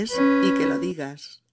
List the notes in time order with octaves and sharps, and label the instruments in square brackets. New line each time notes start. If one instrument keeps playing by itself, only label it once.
[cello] C#4 B4